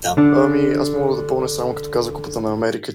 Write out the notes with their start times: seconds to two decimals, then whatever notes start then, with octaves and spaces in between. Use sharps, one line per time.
0.17 D3 D4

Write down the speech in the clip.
там. Ами, аз мога да допълня само като каза Купата на Америка,